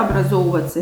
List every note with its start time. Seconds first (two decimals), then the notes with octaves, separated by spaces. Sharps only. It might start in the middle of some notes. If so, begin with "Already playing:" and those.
0.10 C#3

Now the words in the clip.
образовываться